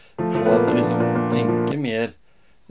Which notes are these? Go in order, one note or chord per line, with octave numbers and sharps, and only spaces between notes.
F3 A3
F3 A3
B3
A#2 A#3
A#2 D4
F3
A#2
A#2
A#2
F3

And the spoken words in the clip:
få henne til å liksom tenke mer